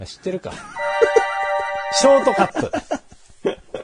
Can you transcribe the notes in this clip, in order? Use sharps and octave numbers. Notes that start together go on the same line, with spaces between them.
D5 G5 A#5 B6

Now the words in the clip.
知ってるか。ショートカット。